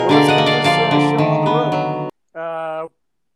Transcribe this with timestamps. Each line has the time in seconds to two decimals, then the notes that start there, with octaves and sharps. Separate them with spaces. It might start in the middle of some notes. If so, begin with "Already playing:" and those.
Already playing: B2 G#4 A#4
0.09 D3 D5 F5
0.28 D#5 F#5
0.38 A#3
0.46 D5 F5
0.64 F3 D5 F5
0.91 D3
1.18 D#3
1.46 B3
1.72 F#3